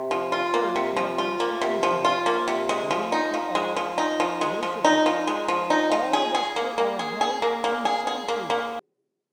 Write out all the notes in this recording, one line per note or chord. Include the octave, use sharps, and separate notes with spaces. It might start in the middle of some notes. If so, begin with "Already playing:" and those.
Already playing: C3
F3
F4
A#3
C3
F3
F4
A#3
C3
F3
F4
A#3
C3
G#3
F3
D#4
F3
G#3
F3
D#4
F3
G#3
F3
D#4
F3
G#3
F3
D#4
F3
G#4
G#4
A#3
A#3
G#4
G#4
A#3
A#3
G#4
G#4
A#3
A#3